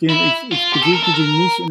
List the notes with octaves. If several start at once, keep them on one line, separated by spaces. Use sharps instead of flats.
E4
F4
G4
A4
A#4
A4
A#4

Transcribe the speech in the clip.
den, ich, ich begegne dem nicht in